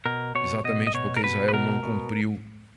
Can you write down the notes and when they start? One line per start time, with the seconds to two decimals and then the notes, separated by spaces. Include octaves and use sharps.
0.05 B2 A#4
0.35 B2 C#5
0.64 B2 D#5
0.87 D#5
0.94 B2 C#5
1.16 A#4
1.24 B2 B4
1.48 B4
1.53 B2 A#4
1.83 B2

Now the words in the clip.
exatamente porque Israel não cumpriu